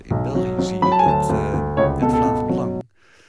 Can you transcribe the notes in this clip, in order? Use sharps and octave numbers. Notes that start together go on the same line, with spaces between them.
B1
F#3
F#3
F#3 B5
A5
G#5
D2 A5
D2
D2
C#2 C#5
B2 A4
A4
B2
F#3